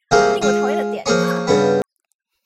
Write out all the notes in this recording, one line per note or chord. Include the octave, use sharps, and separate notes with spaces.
C2 C3 G#3 A#3 C4 F5
G#3 F4
F3 A#3 G#4 C#5
G2 C#3 B3